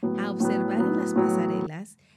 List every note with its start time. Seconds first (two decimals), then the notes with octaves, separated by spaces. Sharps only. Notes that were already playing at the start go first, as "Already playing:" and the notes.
0.03 A2 F#3 B3
0.40 A2 F#3 B3
0.78 A2 F#3 B3
1.16 A2 F#3 B3